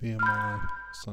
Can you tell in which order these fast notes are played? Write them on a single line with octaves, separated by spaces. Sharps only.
F6 B5 G6